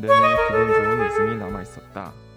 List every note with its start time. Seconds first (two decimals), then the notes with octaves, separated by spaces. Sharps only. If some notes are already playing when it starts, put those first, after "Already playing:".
0.08 C#5
0.23 D#5
0.37 A#4
0.52 A4
0.67 A4
0.83 A4
0.97 G#4
1.13 A4